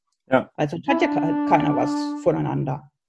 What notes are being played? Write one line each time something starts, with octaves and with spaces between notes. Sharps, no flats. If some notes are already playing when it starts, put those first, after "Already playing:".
E4
D4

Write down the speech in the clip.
Ja. Also hat ja ke- keiner was voneinander.